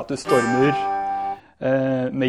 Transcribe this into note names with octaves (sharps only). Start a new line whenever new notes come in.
G2 G3 G4